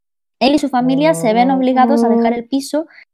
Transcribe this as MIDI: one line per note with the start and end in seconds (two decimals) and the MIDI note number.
0.81 1.27 52
1.30 1.56 54
1.74 2.37 58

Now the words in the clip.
él y su familia se ven obligados a dejar el piso